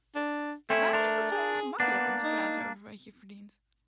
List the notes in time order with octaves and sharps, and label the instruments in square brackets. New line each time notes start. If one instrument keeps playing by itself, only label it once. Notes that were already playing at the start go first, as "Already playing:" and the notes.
[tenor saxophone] D4
[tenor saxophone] A3 [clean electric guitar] C4 C#4 E4
[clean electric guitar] D4 A#4
[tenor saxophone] G#4
[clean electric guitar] A#3 D4 [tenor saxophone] B3
[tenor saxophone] D#4